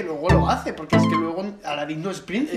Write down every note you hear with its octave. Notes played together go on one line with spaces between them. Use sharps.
D2 C3 E3 A5
A2 E3 A3 C4 B5
C6
C6